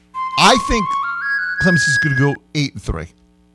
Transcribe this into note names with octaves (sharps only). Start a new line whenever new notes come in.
C6
C6
C#6
C#6
C6
C#6
F6
G#6
F#6
G#6